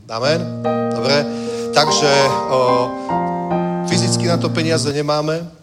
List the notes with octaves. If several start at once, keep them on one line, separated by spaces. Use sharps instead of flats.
A#2 D#5
A#3 D#5 G5
A#3
A#3
A#5
G3 G5 C6
F5
G5
A#5
C6
G3 A#5 D#6
C4 G5 C6
F3 F5 A#5
F3 D#5 G5
A#2
C4
C3